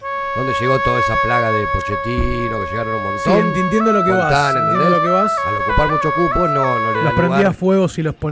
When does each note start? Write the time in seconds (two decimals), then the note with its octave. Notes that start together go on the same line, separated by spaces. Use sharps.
0.04 C#5
1.92 C#5
3.81 E5
4.12 F#5
4.44 E5
4.75 D5
5.07 E5
5.38 C#5
5.59 C#5
5.69 B4
5.89 D5
6.01 C#5
6.32 E5
6.64 C#5
6.95 B4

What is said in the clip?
donde llegó toda esa plaga de Pochettino, que llegaron un montón. Sí, entiendo lo que vas. Entiendo lo que vas. Al ocupar muchos cupos no, no le da Los prendías fuego si los